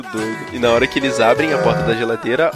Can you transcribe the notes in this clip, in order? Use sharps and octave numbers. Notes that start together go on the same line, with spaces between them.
E4
G#5 A#5 B5
C#4 A4
D#3 F3 D#4 G4